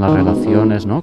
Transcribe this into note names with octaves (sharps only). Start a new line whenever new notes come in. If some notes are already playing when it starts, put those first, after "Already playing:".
D#3
C#3
G#2
B2
A2